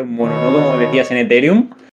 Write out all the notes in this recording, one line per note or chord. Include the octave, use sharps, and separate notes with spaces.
B2 D#3 C#5 D#5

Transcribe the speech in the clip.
un mono? ¿No? Como decías en Ethereum,